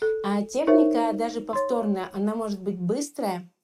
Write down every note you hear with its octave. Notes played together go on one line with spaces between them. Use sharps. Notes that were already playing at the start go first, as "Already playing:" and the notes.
A4
D#4 A#4 C5 C#5 E5
C#5 C6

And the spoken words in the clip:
А техника, даже повторная, она может быть быстрая,